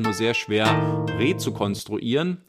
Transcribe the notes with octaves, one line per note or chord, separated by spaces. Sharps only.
A4
A2 D#3 A3 A#3 D#5 A5
C5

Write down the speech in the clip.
nur sehr schwer rezukonstruieren.